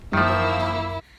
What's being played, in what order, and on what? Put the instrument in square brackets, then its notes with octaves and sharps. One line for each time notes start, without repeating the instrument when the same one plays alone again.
[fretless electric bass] F#2 [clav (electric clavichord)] D#3 F3 [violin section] A#3 E6 [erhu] E4